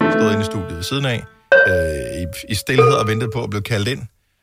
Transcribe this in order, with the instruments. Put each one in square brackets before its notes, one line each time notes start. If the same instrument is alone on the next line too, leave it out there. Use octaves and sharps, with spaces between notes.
[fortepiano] A3
[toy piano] C#5
A4